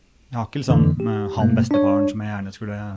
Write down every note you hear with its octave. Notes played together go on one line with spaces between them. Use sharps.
F2 D3 E3 A#3
G4
G2 B2 A3 A#3
D4 C#5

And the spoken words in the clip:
Jeg har ikke liksom eh, han bestefaren som jeg gjerne skulle